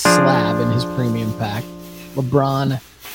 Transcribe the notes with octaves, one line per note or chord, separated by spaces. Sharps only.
F3 D4 G#4 A#5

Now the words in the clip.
slab in his premium pack. LeBron,